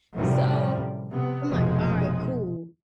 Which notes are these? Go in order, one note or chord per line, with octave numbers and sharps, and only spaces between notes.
F#2 A2 C3 F3 G3
C3 B3
F1 B1 F2 F3 G#3